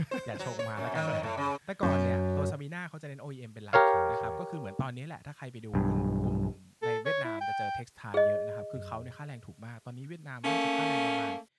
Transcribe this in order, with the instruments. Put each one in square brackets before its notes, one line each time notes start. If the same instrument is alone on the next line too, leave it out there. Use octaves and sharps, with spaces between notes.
[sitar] C5
F#3
C#5
F#2
D#3
A2
C#3
[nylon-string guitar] F#2
[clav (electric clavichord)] G4 A#4 C#5 F5
[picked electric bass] B1 G2
[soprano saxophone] A4
C#5
E4
G5
[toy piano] G#4 D#5
[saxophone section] A3 A#3 C#4